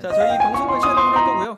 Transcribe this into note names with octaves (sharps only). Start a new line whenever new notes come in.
D#5
F5
G5
G#5
C#6
C6
D#6
C6
A#5